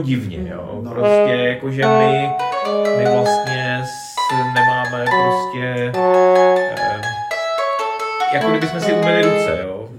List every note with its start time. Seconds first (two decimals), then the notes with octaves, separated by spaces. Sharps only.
1.00 G#3
1.82 A3 F#5
2.39 B4
2.52 C#5
2.65 G#3 D5
2.85 E5
3.05 F#5
3.26 G#5
3.47 G#5
4.17 B5
4.29 A5
4.56 A5
4.85 G#5
5.06 A5
5.11 F#3 B5
5.94 F#3 A5
6.14 G#5
6.35 G#5
6.56 A5
6.77 G#5
7.03 G#5
7.31 E5
7.58 C#5
7.79 A4
7.99 A4
8.20 F#4
8.41 A3 E4
8.61 F#4
8.82 G#3 F#4
9.02 G#4
9.23 A4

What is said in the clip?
divně. Jo? No. Prostě jako, že my my vlastně s, nemáme prostě eh, jako kdyby jsme si umyli ruce, jo?